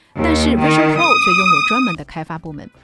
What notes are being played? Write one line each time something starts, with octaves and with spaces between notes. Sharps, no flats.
D#2
D#3
D#6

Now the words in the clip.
但是 Vision Pro 却拥有专门的开发部门。